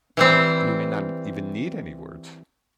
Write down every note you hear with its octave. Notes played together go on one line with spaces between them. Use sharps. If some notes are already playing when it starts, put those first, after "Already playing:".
E3 G3 C4